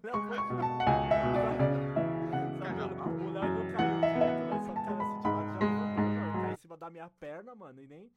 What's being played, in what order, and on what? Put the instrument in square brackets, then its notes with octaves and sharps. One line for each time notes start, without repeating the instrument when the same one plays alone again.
[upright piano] G#3 C#6
C#6
B2
A5
F#5
C#2 G#5
E5
B2
D5
C#3 D5
E3 E5
C#3 F#5
F#2
E3
F#2
E3 F#5
E5
B3
E5
F#5
G#3 G#5
A5
G#3
B5
G#2 B5
G#3
G#2
F#3